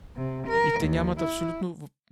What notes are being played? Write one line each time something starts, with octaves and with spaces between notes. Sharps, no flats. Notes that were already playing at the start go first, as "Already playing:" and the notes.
C3
A#4
D#2
E4